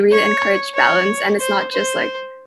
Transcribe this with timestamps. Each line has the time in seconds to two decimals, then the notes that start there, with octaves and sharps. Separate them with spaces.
0.11 C#5
0.74 C#5
1.39 C5
1.71 C5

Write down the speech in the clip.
really encourage balance, and it's not just like